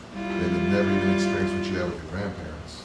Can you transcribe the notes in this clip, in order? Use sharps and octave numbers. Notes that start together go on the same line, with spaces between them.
G3 E4 F4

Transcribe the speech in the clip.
they would never even experience what you had with your grandparents.